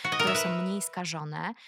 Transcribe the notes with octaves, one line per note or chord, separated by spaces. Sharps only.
F#4
D#5
A#4
E5
B4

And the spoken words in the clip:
które są mniej skażone.